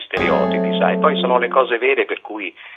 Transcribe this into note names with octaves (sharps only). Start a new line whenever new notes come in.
F#3 G#3 A3 C4 G#4 A4
F4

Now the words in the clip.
stereotipi, sai, poi sono le cose vere per cui